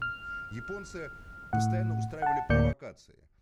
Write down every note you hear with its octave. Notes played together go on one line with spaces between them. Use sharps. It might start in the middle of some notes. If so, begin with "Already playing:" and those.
F6
A2 F#5
F#5 A5
D2 A2 A#3 D5 G6 C#7